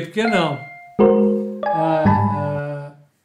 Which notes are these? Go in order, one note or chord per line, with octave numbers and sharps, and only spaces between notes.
F5 C7
G#3 F#4 A#4 C5
D5 G#5
G#2 G3 G#5 A5 B5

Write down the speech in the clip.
Porque não. Ah, ah,